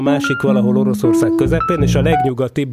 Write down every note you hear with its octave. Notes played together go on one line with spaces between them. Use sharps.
C#4
F6
G#3
E4
A#1
E6
A#1
F#5